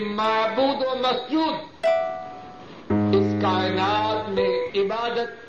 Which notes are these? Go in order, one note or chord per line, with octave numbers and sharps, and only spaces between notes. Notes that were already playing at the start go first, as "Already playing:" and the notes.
E4
E5 F#5 D6
G#2
B4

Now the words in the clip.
معبود و مسجود، اس کائنات میں عبادت